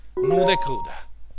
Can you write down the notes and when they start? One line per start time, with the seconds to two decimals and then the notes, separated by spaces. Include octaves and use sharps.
0.17 F#4
0.24 G4
0.30 F5
0.37 C#5
0.44 A#5